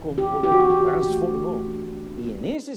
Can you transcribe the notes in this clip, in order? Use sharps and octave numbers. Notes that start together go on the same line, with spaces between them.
E3
G4
E3
G4
D4 F#4
G4
E3 G4
E3
A3
E3
A3
D4
D4
D4
B3